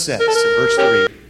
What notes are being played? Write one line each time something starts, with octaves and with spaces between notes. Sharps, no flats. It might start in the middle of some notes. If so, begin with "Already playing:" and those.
A#4
A4
A#4
C#4 G4 A#4